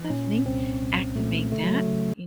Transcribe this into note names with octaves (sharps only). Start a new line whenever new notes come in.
D#4
A#2 C#4
C2 C4
C2
A#2 A3
C#3 A3
F#3
A3
C#3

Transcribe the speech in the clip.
listening, activate that. You